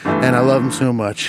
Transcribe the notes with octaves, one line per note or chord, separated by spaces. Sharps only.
G1 G2 E3 A3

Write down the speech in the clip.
and I love him so much.